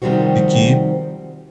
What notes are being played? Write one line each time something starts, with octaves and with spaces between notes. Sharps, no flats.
C3 D#3 F3 G3 C4 F#4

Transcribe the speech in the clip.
de que